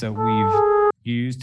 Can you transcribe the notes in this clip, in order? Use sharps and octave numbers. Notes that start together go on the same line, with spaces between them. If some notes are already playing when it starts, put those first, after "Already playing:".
A4
G#4